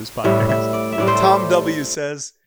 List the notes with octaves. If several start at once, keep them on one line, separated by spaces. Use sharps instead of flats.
A2 G3 E5
E5
D5
E5
A2 G3 D5
C5
A4
G4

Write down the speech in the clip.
this podcast. Tom W says